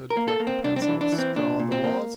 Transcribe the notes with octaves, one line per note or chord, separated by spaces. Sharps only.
A#4
A#3
A4
A#3
C4
C2 D4
C4
D4
E3
D4
E3
C4
A#2 D4
A#2
C4
A#3